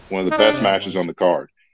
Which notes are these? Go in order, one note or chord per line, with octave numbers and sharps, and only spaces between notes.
D#4
D4